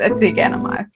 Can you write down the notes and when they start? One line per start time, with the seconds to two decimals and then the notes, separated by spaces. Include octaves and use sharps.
0.10 A2 B4
0.40 G3 B3